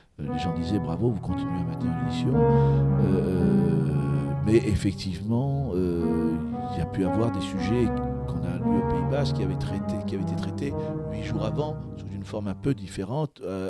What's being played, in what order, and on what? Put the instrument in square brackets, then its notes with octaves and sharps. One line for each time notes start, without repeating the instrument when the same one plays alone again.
[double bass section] E2 B2 B3
E2 B2 C#4
B3
C#2 C#3 A#3
G3
E2 C#3 G3
C#4
G2
D#2 C#3
A#3
G2 B3
C#4
C#2 B2 B3
D#2 C#3 A#3
G2 G#3
E3
C#2 B2 D#3
D#3
G2